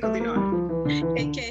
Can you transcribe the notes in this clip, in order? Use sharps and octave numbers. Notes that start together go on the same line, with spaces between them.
A3
A#3
G3
F3
E3
D3
E3
D3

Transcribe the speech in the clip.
continúa. Eh, que